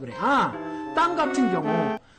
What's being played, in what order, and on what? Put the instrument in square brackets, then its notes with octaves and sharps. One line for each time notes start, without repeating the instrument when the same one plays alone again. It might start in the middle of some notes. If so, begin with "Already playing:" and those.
[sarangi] C5 [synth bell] A#5 C6
[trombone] E3 [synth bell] D#4 G4 [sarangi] A5
[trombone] C#3
[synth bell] C4 C#4 C5 [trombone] F#4 [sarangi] F#5
[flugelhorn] A3 [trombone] G#4 [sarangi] G5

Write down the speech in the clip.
그래. 아, 땅 같은 경우